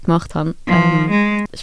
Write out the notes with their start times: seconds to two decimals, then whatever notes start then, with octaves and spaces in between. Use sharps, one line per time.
0.67 F3
1.10 G#3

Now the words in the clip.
gemacht habe. Ähm, ist